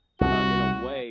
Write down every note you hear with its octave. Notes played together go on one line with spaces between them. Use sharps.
C2 F#4